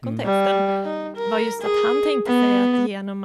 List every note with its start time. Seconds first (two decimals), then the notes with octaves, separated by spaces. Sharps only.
0.24 G3
0.84 D#4
1.16 A#4
1.61 G#4
2.27 B3